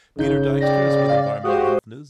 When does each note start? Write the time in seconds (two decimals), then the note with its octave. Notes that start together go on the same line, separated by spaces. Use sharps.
0.17 G1 C#3 D#4 G6
0.61 D5 G5 A#6
1.09 F5
1.44 G#3 F#4 G4 C5 D#6